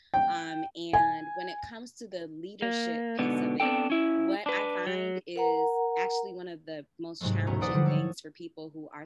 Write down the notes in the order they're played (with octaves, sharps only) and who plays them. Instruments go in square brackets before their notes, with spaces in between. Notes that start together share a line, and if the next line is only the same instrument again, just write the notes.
[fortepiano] G5
[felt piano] G#5
[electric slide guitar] A#3
G#2 B2 D3 B3
B3 C4 D4 A4 G5
C#4 E4
D4 B4
F#3
[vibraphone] A#4 F#5 A#5
[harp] G#2 C3 F#3 G#3 A3
E1 D2 A3 B3 C#4 A#5
A4 B4 C5 D5 F#5 D#6
D3 F3 G3 A#3
A4 C#5 D#6